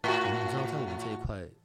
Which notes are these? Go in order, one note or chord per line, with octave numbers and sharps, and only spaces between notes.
A2 F#4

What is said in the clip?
你你知道，在我们这一块，